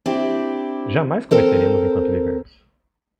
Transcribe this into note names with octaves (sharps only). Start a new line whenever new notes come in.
C4 D4 E4 G4
C4 A4 A#4 C5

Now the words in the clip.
jamais cometeremos enquanto vivermos.